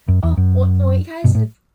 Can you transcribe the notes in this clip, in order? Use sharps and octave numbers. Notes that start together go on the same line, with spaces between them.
F#2
E2
F#2
G2 B2
A2